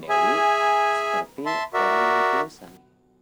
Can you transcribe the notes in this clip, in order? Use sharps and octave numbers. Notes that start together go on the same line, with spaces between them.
G#4 E5 G#5
E5 A5 C6
F#4 A#4 D5 E5